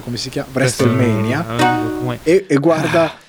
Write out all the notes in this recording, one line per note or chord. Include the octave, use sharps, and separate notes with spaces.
A2
D#4 F#4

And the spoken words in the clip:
come si chiama, WrestleMania, WrestleMania e, e, guarda,